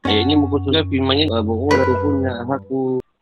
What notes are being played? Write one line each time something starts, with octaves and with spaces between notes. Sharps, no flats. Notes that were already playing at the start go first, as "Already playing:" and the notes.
F#2 C#4 F#5 A5
G2 A#4 B4 B5